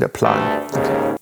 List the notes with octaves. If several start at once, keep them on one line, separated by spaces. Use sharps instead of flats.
D2 G2 A3
D#2 G#2 C#3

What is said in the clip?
der Plan. Okay.